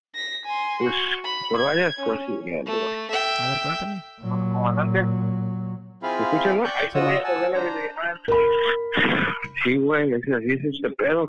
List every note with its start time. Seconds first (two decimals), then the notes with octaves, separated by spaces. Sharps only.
0.15 A#6 B6
0.46 G#5 C6
0.82 F#4
1.24 B5
1.58 G#6
1.98 C#4
2.66 A3
3.10 E5 G5
4.20 A#2 F#3
6.03 C4 E4 F4 G#4 F5 B5
6.64 D5 G5 C#6 F#6 G6
6.94 F4 F#4 D#5 F#5 D#6 E6
7.24 F#5 G#5 A5 E6
7.54 D4 C5 A#5
8.28 A#4 B5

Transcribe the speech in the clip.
Pues por varias cosillas, güey. A ver, cuéntame. Pues, comandante, ¿me escuchas, güey? te Sí, voy a colgar la videollamada. Sí, güey, es así es este pedo.